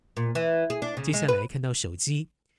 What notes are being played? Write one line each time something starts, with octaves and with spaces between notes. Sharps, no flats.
A#2
E3
G#4
D4
C#3
G#3
B4